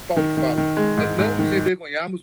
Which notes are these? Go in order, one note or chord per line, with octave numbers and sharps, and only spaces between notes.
D#3
D#3
D#3
G#3
G#2
G#2
D#3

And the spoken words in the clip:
Paulo fala, para não nos envergonharmos